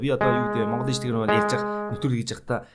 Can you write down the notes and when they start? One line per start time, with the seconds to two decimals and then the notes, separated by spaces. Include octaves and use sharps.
0.21 G#3
1.28 G#3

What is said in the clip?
Би одоо юу гэдэг Монгол ижтгэр ярьж явах нэвтрүүлэг хийж явахдаа